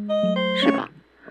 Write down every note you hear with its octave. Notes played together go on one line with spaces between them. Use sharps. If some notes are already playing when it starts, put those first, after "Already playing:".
Already playing: G#3
D#5
F#3 A3
C5
A3 C#4 C#5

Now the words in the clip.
是吧？